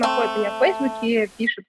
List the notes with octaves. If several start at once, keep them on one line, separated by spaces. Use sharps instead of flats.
A3 C4